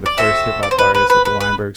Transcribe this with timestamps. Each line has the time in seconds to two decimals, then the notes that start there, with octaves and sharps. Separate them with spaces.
0.06 D5
0.17 C4 F#4 A4 E5
0.63 D5
0.71 C5
0.79 B4
0.95 B4
1.10 B4
1.25 B4
1.41 B4